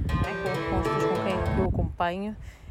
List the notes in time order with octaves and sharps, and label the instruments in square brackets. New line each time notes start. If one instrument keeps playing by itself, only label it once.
[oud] F3
G3
D3
E3
[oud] D3 [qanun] A4
[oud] E3
A2
G2
A2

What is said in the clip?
é? com, com as pessoas com quem que eu acompanho,